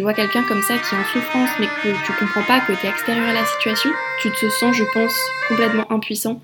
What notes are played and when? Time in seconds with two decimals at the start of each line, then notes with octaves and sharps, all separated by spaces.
0.13 G4
0.75 D#4
0.83 F4
0.90 G4
0.98 A4
1.14 D#4
1.30 D#4
1.45 D4
1.62 D4
1.77 D#4
1.93 D#4
2.02 G4
2.09 F4
2.25 F4
2.41 D#4
2.56 F4
2.72 D#4
2.88 F4
2.98 A#4
3.04 A4
3.20 C5
3.35 D5
3.65 C5
3.73 A#4
3.94 C5
5.42 D5
5.64 A#4